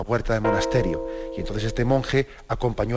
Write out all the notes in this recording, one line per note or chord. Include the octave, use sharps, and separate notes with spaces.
E4 A#4 C5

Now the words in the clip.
huerta del monasterio. Y entonces este monje acompañó